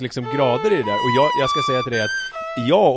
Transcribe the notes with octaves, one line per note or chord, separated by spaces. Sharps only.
A4
B5
D6
G6
E5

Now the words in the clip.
liksom grader i det där och jag, jag ska säga till dig att jag